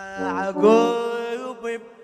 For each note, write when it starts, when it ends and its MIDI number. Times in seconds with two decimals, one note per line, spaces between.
0.17 0.40 42
0.55 0.89 54
0.55 0.89 62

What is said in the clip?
عقوب